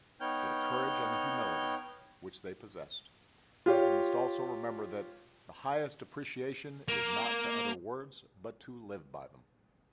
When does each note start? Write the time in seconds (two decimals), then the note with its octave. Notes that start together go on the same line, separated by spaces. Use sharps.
0.21 B3 D#4 C#5 G5 F6 G6
3.66 F4 G4 C#5
6.89 A#3